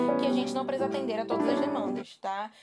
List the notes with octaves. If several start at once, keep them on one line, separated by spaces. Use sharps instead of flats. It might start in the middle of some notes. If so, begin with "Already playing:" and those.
Already playing: A2 E3 G3 B3
C#4
B2 G3
A2 G3
A2 G3 E4
D4
C#4
D4
B2 G3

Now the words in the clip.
que a gente não precisa atender a todas as demandas, tá?